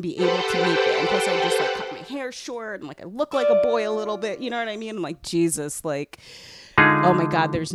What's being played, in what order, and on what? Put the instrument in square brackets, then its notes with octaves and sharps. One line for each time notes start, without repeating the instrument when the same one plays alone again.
[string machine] G4 A4 B4 C5 F#5 G5
[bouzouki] F4 D5 E5
[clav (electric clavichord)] D3 G#3 D#4 F4 G#4